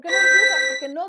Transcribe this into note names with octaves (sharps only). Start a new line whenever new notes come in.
C5 B6